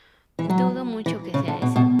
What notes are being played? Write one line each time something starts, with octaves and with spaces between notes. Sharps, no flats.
E3
F#3
E3
C#3
D3
B2
B2